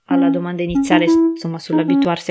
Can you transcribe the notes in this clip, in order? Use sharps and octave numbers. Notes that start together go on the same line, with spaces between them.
C#4
C#4
D#4
E4
D#4
C#4